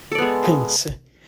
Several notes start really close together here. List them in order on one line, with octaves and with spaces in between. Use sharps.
A4 D5 B3 G#3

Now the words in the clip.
Cansa.